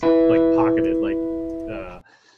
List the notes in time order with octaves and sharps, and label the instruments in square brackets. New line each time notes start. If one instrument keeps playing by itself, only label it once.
[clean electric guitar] E4 B4